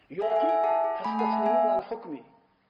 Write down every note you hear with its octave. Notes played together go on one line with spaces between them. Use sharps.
A4 E5 G#5
F#5
E5 G#5
E4
E5 G#5
G#4 F#5 A5
G#4
A3 G#5 B5
F#5 A5
G#4
E5 G#5
B3 E5 G#5